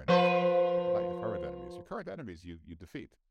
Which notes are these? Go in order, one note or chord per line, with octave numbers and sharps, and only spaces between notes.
F3 B4 C5